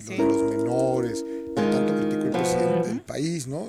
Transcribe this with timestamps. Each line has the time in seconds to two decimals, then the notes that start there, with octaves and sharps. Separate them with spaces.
0.18 C#4 E4 A#4
1.57 D#3 G#3 F4
2.34 B2 F3 B3
2.69 E3